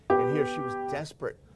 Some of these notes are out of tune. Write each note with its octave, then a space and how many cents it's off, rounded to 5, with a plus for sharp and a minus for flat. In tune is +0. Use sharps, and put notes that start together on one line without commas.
B3 +0 G4 +0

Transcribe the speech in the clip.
And here she was desperate